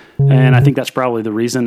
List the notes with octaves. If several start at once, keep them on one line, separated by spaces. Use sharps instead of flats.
C#3
B2
C#3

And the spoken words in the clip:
And I think that's probably the reason.